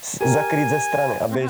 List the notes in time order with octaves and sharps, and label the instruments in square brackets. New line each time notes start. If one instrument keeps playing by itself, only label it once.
[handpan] G4 A#4 [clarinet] G#5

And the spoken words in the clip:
zakrýt ze strany, aby Aha.